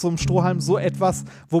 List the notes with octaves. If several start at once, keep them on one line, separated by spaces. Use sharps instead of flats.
C#3 G#3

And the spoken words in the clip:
so einem Strohhalm so etwas, wo